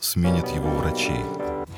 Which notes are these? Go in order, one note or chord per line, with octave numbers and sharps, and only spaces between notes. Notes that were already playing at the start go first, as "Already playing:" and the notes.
B1 B2 G3 A#3 C#4
B3
B1 B2 G3 A#3
F#2 D3 G3
D3 G3 B3